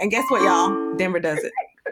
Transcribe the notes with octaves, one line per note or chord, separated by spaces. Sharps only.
C6
C#6
C#4 E4 A4 D6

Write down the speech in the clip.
And guess what, y'all? Denver does it.